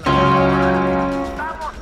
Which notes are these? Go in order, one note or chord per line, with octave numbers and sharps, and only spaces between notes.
C#2 F#3 C#4 F4